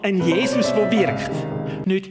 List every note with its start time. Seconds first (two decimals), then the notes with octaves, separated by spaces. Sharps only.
0.20 C2 B4
0.32 C5
0.42 B2 C#5
0.52 D5
0.64 C2 E5
0.75 E5
0.86 B2
0.97 F5
1.07 C#2 F5
1.29 C3 D#3
1.51 C#2